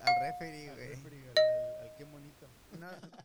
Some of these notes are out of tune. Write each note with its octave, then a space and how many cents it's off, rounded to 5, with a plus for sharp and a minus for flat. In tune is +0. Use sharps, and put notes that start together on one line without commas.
F5 +40
D#5 +0